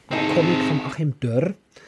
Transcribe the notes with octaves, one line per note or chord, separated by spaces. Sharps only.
C3 C4 D#4 G#4 A4